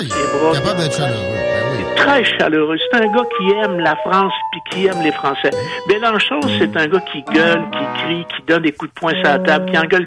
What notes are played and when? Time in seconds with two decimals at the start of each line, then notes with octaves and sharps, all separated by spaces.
0.10 B1 D4 F4 C#5
1.31 A#4 D5 A#5
2.80 B4
3.04 G#5
3.18 A#4
3.32 D6
3.44 A5
3.61 C5
3.81 A5
3.98 D#5
4.14 B5
4.29 A5
4.72 D#2
4.92 G5
5.52 B4
6.42 G#2
6.93 G#4 F5 G#5
7.27 D3 G#3 A3 D4 C#6
7.70 B2 D#4
9.05 F#3